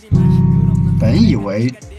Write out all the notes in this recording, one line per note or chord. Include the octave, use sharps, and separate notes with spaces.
G1 C3 E3 F#3